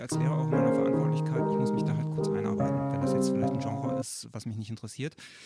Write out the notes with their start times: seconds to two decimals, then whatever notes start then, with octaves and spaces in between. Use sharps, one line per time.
0.12 D#3
0.52 A#3 C#4 G#4 C5
0.94 D#3
1.36 G#3 D#4 G4 A#4
1.77 D#3
2.18 G#3 D#4 G4 A#4
2.60 C#3
3.01 G3 C4
3.42 C#3
3.84 C4